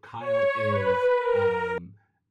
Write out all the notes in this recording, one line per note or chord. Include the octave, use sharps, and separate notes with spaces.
C#5
B4
A#4